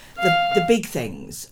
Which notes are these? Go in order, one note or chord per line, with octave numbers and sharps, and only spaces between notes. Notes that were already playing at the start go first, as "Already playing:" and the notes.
F5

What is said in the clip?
the the big things.